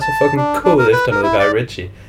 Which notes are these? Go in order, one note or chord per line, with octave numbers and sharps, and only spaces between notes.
A5
D4
D4
A#4
B4
A#4
E4
D5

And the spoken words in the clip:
så fucking kod efter noget Guy Ritchie.